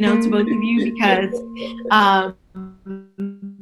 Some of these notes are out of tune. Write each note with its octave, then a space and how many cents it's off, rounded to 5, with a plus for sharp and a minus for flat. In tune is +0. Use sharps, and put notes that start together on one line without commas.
A#3 -20 C6 +25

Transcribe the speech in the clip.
know, to both of you because um,